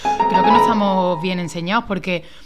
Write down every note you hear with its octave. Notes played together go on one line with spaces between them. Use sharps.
G#5
A#5
A#5
G#5
B5
A#5